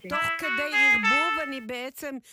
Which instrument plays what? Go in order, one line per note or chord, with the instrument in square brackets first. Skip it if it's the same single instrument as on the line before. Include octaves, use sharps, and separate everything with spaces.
[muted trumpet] E4
F#4
G#4
A4